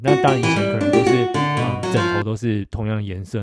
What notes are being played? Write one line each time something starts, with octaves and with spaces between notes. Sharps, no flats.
F#4
G4
E3
G3
D4
G4
F#4
D3
B2
F#3
F3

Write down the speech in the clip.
那当然，以前可能都是啊、枕头都是同样的颜色。